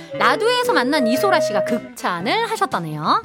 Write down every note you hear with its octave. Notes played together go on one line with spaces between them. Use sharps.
C#5
B4
A4
C#5
B4
D#5